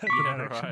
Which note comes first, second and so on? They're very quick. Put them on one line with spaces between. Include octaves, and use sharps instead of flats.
B6 C#6 D6